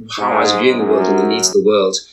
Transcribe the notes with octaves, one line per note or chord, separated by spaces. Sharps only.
G#2
F#2